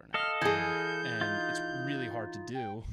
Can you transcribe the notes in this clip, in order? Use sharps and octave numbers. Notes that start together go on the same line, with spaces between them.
A4 D#5 F5 F6
E3 G#4 G6
D#4 F4
G5